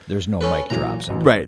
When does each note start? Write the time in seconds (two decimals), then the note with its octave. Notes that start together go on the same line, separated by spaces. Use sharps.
0.41 C#4 A4 B4
0.70 A#2 E3 F#3 A#5
1.10 A1 F#2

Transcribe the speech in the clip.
There's no mic drops in Right.